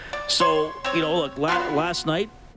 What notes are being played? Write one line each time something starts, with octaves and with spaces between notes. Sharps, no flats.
D5
C#5 C6
C4 C#5
B3 C4 F4 F#4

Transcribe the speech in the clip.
So, you know, look, la- last night,